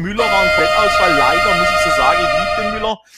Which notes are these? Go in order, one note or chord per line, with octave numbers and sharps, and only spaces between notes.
D#5 F5